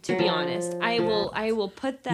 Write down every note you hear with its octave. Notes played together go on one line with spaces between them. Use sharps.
F#3
F3
F3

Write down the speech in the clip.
To be honest, I will I will put that.